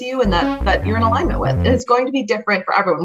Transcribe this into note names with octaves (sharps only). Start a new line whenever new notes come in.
G1
C#4
B1
F#2
F#2
G1
C3
F2